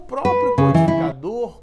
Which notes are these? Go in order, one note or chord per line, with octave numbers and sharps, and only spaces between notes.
B4
C#3
E3
E4